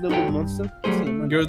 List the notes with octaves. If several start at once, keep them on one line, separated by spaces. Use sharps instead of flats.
D#4 F#4 A4 C#5 G5
G2
F#3 G3 A3 G#4 C5
A3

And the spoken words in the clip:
Demon Monster, se llaman? Girls